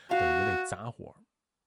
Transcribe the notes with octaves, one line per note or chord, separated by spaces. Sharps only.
F#4 F5